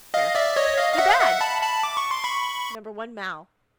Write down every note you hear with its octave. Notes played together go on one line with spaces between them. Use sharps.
D#5 F5
D5 E5
C#5 D#5
D#5 F5
F5
E5 F#5
F5
E5 F#5
A5 B5
A5 B5
D6
C#6
C6
B5 C#6